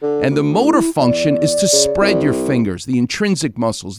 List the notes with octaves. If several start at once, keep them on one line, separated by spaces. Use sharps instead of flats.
D3
D2
E4
E2 D5
C#3
C2